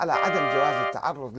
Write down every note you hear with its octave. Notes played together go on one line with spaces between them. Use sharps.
G4 D5 D#5 F5 C6 F6